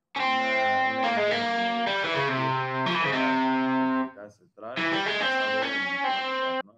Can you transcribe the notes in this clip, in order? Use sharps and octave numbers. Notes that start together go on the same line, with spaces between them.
C#4
C4
A#3
G#3
A#3
G3
E3
C#3
C3
F3
E3
C#3
C3
E3
G3
G#3
C4
C#4
C4